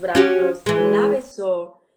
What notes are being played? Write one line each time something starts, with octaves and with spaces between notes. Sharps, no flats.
C#4 F#4 G4
E3 G#3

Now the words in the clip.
brazos, la besó,